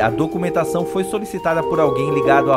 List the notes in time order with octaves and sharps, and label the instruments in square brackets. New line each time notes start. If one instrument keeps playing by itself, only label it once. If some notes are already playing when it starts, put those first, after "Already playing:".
Already playing: [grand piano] E4 G#4 [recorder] G5
[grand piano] E4 G#4
G4 A#4
G4 A#4
[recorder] A#5
[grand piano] G4 A#4
[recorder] C#6
[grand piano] G#4 B4
G4 A#4
E4 G#4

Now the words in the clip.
a documentação foi solicitada por alguém ligado a